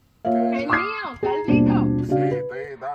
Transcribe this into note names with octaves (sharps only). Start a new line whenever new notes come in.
A#3 F4 C#5 E5 F5
C6 D6 D#6 F6 G#6 C7
G#4 A#5
D#1 A#1 B2 G3 C4 D4
C#3 D4 F#4 D5 F5
B4